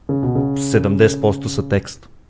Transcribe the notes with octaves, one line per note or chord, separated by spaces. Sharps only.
C#3
B2
C#3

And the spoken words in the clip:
70% sa tekstom.